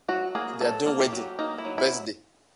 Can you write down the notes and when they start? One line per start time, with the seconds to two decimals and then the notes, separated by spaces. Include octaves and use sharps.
0.08 F#3 F#4
0.35 A#3 G#4
0.61 F#3 A4
0.87 A#3
1.00 G4
1.13 F#3
1.39 A#3 D#4
1.58 E4
1.65 F#3
1.78 E4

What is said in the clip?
They are doing wedding, birthday.